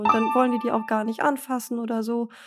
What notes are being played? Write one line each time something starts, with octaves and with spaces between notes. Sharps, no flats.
A5 D6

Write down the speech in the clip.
Und dann wollen die die auch gar nicht anfassen oder so.